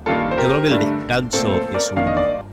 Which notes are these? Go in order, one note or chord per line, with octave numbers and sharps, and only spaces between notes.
G2 D#3 A#3 F4 A4
C5
G4 A#4
G2 D3 A3 D4
A#2 A3 C4 A4 C5
A4 C5
A#4 D5
D#3 A#3 D4 F5
D#5
D5